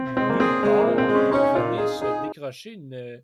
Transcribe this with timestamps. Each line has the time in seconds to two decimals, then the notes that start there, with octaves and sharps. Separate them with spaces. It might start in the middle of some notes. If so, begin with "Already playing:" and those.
Already playing: C4
0.17 G#3 C4
0.30 A#3
0.40 C4 G#4
0.63 G#3 G#4
0.80 A#3
0.85 A#2
0.98 C4
1.08 G#3
1.15 C#4
1.31 C#4 D#4
1.55 A#2 F4
1.78 D#4 G#4
2.01 D#4 G#4